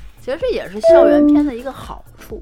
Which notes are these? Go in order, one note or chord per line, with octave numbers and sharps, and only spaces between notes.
E5
F4
D5
D4